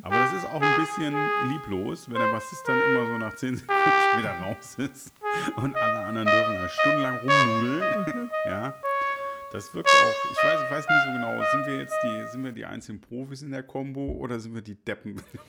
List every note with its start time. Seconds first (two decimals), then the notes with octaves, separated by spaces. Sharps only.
0.11 G4
0.62 G#4
1.13 G#4
2.15 C5
2.67 A#4
3.70 G4
5.24 G#4
5.75 D#5
6.26 D#5
6.78 D#5
7.29 C#5
7.81 D#5
8.32 D#5
8.84 C#5
9.86 C#5
10.38 D#5
10.88 F5
11.40 D#5
11.91 D#5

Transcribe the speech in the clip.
Aber das ist auch ein bisschen lieblos, wenn der Bassist dann immer so nach zehn Sekunden schon wieder raus ist und alle anderen dürfen da stundenlang rumnudeln. Mhm. ja. Das wirkt auch, ich weiß, ich weiß nie so genau, sind wir jetzt die, sind wir die einzigen Profis in der Combo oder sind wir die Deppen,